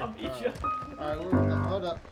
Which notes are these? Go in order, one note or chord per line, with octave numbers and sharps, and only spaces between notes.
D#6
G1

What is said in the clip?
I'll beat uh, All you. All right, where we going? Hold up.